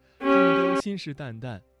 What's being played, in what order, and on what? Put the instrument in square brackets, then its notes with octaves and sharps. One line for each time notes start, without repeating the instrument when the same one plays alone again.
[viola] C#4 G4